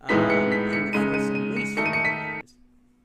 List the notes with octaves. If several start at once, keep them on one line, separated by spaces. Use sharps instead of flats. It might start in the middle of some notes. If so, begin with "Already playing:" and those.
A2 E3 G#3 B3 D#4 B6
C#7
B6
C#7
C#3 G#3 D#4 D#7
D#7
D#7
C#7
D#3 A3 D#4 C#7
D#7
C#7
B6